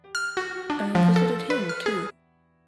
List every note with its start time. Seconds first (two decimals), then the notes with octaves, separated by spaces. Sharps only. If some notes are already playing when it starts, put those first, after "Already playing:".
0.15 F6
0.37 F#4
0.70 D4
0.95 F3
1.16 A4
1.50 B4
1.69 F6
1.86 G#4